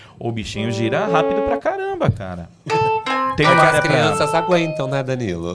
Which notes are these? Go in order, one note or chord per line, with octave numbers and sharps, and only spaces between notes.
G3
C#4 A4
A4
C4 G#5
B4 D5 G5 A#5
A4
D#5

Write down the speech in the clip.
O bichinho gira rápido pra caramba, cara. Tem é uma que área as crianças aguentam, né, Danilo?